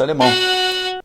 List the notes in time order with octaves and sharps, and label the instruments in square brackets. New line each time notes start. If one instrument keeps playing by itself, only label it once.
[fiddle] F#4 F#5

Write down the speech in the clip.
alemão.